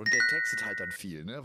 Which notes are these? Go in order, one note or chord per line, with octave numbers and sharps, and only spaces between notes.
A#6
B6
F#6